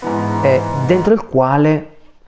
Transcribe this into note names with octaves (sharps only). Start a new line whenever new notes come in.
G#2 E3 B3